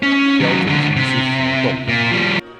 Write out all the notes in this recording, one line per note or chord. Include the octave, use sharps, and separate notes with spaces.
C#4
D#3 F#3
C#2 D3
C3
A#2
F3 G3